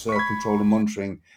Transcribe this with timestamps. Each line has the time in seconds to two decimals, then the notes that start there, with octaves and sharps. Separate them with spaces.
0.09 C#6
0.12 B6
0.16 B5
0.19 G#6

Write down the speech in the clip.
control and monitoring